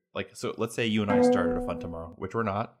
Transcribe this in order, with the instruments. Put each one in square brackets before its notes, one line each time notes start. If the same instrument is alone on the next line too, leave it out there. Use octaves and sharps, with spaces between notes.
[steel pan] B3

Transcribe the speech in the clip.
Like, so let's say you and I started a fund tomorrow, which we're not.